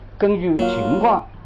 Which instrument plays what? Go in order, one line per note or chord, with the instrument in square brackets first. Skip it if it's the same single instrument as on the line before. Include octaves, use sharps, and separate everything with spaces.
[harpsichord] F#3 [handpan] A#3 F4 F5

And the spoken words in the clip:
根据情况